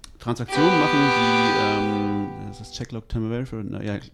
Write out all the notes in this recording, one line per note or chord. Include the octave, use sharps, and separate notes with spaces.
B3 G4